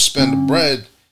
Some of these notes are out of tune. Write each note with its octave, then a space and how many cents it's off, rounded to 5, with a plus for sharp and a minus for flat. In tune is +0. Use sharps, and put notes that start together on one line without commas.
D3 -25 C#4 -45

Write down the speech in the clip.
spend the bread